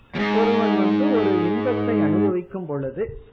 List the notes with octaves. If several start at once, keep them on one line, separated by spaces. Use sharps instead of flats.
E2 G#2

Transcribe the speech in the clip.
ஒருவன் வந்து ஒரு இன்பத்தை அனுபவிக்கும் பொழுது